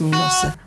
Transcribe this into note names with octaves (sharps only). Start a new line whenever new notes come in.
F#4